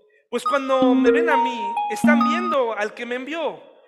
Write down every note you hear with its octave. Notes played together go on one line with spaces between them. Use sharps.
D#6
C4
A#4
A#5
G#5
A#3
D#6